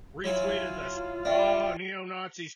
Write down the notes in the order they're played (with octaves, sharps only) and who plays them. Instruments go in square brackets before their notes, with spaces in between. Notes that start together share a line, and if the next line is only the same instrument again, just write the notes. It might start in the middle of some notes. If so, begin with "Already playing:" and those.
[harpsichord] F#3 E4 G#5 [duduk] F4
[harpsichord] D4 [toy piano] D5 E5 G5